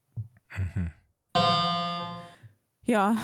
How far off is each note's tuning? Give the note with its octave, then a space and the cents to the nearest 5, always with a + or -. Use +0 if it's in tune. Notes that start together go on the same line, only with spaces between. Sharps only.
F3 -15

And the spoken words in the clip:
Mhm. Ja.